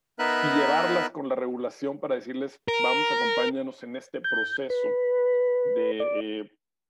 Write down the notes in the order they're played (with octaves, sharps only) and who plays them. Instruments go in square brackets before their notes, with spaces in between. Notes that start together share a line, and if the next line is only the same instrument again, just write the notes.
[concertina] B3 D#4 A#4 B4 E5 F#6
[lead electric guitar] A#4
[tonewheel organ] G6
B4
D5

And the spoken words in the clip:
y llevarlas con la regulación para decirles, vamos, acompáñanos en este proceso de, eh,